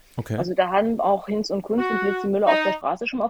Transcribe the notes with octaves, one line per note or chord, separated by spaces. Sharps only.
F#4
D#4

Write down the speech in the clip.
Okay. Also da haben auch Hinz und Kunst und Lizzie Müller auf der Straße schon mal